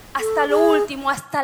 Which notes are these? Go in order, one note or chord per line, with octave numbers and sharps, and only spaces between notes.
A4
G#4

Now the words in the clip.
hasta lo último, hasta